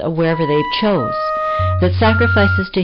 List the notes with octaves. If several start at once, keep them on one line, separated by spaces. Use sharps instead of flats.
B5
D#5
F#2
F6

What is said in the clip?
wherever they chose. That sacrifices to